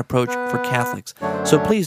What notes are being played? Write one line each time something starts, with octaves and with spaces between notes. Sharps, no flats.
B3 B4
F#2 D3 F#3 A3 D4 C#5
C5
C#4 C#5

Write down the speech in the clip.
approach for Catholics. So please